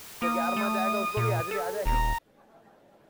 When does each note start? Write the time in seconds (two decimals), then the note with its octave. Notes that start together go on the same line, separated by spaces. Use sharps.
0.22 A#3 D#6
0.56 A3
1.17 A#2
1.51 A4
1.86 D#1 A#5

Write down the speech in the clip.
तो ग्यारहवा जाएगा, उसको भी हाजिरी आ जाएगी।